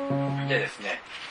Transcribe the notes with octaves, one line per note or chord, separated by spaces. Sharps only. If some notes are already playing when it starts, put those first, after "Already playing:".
Already playing: C#4
C#3
C#3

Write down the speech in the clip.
でですね